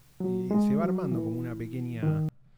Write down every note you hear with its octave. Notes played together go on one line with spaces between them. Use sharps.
F#3
G#3
F#3
E3
D#3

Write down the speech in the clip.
y se va armando como una pequeña,